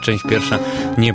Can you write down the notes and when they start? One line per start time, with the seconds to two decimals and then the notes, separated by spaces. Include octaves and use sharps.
0.25 C#3
0.52 C4
0.79 C#3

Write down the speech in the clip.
część pierwsza nie